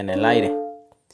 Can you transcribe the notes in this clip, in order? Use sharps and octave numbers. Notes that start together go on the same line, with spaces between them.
C#5
D4
A4
F5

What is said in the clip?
en el aire.